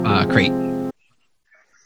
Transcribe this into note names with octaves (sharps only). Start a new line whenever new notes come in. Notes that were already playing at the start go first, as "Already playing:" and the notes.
Already playing: C3 F3 C4
G#3
C4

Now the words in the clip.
uh, crate.